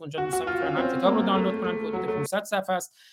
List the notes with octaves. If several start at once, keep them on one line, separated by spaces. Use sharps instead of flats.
F#4
F#4
F4
C#4
C4
A#3
A3
A3
F#3
A3